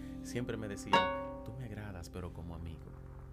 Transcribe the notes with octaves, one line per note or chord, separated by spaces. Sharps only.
C#5 F#5 A#5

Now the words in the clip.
siempre me decían, tú me agradas, pero como amigo.